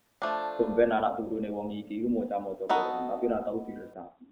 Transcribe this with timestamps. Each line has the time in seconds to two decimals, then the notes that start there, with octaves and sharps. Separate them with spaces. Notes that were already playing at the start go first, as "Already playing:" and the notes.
0.22 F3 A3 D4
2.70 B3 D#4 F#4 A4